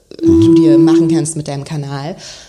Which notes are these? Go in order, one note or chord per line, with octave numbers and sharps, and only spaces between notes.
E4